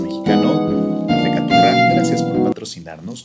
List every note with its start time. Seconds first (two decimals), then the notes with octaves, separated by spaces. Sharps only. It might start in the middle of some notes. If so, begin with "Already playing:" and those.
Already playing: G3 C4 E4
0.25 E3 G#3 B3 D#4 G#4 F#5
0.68 F3 G#3 C#4
1.08 D3 F3 A#3 D4 F5
1.50 B2 F#3 A#3 C#4 F5
1.92 E3 G3 B3 E4
2.34 G#3 B3 D#4 F#4